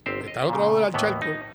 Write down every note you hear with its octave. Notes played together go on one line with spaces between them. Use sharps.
G1 C4 G4 C5
D#5
A#2 C#3
D#2 A2 E3 B3
D#4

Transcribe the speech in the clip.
que está al otro lado del charco,